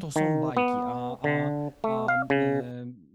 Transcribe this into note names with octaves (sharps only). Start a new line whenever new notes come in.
D#3
B3
D3
A3
F5
C#3